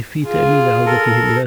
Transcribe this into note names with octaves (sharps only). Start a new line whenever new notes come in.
F4 G#4
A4 A#4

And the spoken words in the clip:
في تأمين عودتهم إلى